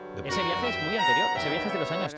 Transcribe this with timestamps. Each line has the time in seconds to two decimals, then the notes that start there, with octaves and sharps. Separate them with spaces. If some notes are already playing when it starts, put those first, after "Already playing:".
Already playing: G2 D3 F#3
0.28 F#4 A#4
0.64 E5 G5
0.98 G2 F#3 B3 F#5 A#5
1.34 E5 G5
1.69 C#5 E5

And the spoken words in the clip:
ese viaje es muy anterior, ese Claro, viaje es de los años claro.